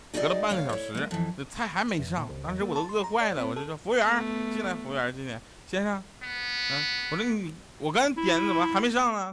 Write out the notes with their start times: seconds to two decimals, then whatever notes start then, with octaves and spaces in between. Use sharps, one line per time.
0.14 D#4 F#4 G#4 C5 D5 D#5
0.50 D2 C#5 F5
0.69 E4 C#5
0.94 G#3 A#3
1.11 F2 E3
1.99 F2
2.18 A#2
2.29 C#2
2.47 E2
2.61 A#3
2.76 A5
2.89 C6
3.04 A#5
3.21 D5
3.37 C4
3.56 A4
4.05 A3 B3
6.23 B3
8.17 E4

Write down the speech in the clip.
隔了半个小时，那菜还没上，当时我都饿坏了，我就说服务员进来，服务员进来，先生。嗯，我说你，我刚点的怎么还没上呢？